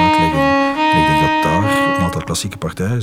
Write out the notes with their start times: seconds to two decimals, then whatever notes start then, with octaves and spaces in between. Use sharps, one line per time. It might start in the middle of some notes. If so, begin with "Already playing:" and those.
Already playing: D#4
0.33 C#4
0.76 D#4
1.62 C#4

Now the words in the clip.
uitleggen. En ik denk dat daar een aantal klassieke partijen